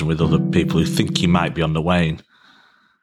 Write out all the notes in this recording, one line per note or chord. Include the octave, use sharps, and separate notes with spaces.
D3 E3 F#3 B3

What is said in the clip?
and with other people who think he might be on the wane.